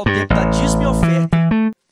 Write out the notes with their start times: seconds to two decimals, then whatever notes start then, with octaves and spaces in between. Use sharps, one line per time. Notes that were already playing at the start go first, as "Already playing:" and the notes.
0.06 G2
0.30 A1
1.03 E3
1.33 E3
1.51 A3